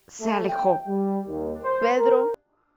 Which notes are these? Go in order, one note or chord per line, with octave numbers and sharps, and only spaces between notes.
A3
G5
G3
D#2
C5
A#4